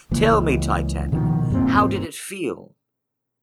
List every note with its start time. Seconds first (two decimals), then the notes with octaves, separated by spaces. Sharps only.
0.11 C#2 E3 A#3
1.12 B2 D#3 F3
1.50 E1 G2 A#2 C4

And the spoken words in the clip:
Tell me, Titanic, how did it feel?